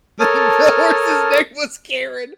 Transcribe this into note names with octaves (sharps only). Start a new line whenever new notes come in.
A4 A#4 C#5 A5 D#6 F6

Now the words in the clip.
The, the horse's name was Karen.